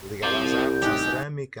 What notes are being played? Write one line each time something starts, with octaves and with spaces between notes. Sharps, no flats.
C2 F3 A#5 D6 G6
A1 D#4 G4 F#6